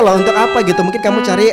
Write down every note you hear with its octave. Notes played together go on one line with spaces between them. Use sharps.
G4 E5
G#5
B3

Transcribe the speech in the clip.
loh untuk apa gitu mungkin kamu cari